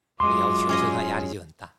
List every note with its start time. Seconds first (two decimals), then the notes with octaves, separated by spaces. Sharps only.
0.20 F#2 G#3 F4 C6 D6
0.69 C#4 G#4 D#5